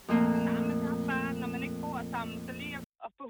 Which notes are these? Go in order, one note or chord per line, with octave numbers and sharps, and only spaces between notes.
F2 A#2 A3 A#3